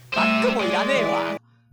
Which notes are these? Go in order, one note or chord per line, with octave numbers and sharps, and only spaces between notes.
G3 A3 C5 E5 E6
G#3 D5
E3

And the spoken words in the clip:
ハックもいらねえわ。